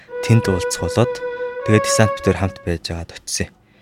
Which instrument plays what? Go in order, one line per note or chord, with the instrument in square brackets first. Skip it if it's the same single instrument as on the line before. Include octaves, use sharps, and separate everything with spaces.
[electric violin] B4
B4
C#5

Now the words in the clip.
Тэнд уулзах болоод тэгээд десант битээр хамт байжгаад очисон.